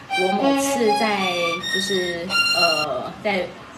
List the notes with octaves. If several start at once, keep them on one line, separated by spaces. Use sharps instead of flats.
G5
C#4
G#5
D6
A#6
F6